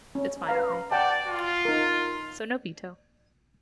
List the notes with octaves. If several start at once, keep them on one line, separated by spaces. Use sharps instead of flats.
C#4
B4 F5 A#5
D5 F#5 G5 A5
F4
D#4 A#4